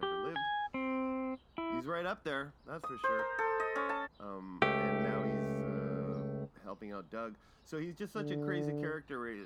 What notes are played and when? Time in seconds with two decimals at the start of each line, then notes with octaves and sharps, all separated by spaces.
0.03 G4
0.36 G#5
0.74 C4
1.58 E4
2.84 D#6
3.04 C5
3.19 A#4
3.39 A4
3.60 D#5
3.76 C#4
3.89 A5
4.62 C#2 A3 G4
8.16 D3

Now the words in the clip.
ever lived. He's right up there, that's for sure. Um, and now he's uh, helping out Doug. So he's just such a crazy character.